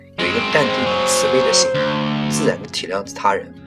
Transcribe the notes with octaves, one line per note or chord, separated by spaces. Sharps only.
G#3 C4
C5
F#3 G#4
D2